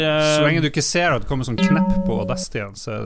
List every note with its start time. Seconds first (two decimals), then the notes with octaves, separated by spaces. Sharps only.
1.58 F#3 G3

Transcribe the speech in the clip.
er ja. Så eh, lenge du ikke ser at det kommer sånn knepp på Audacityen, så er